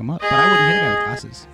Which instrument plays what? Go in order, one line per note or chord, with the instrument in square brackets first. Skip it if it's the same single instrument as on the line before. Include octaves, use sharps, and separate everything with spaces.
[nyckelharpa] G#4 D#5